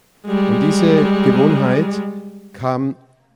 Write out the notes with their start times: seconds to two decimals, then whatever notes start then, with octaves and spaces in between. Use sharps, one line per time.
0.26 G3 G#3